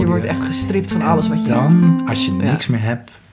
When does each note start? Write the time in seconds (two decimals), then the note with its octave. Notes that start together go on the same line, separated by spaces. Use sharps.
0.02 G2
0.31 C4
0.62 G2
0.91 A3
1.22 A3
1.53 D4
1.82 C4
2.13 C4